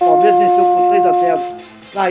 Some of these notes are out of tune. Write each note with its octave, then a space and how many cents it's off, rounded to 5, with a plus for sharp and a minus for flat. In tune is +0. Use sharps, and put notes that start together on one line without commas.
F4 +35